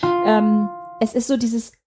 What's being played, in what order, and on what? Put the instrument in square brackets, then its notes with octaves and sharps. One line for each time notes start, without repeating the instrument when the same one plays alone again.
[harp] F4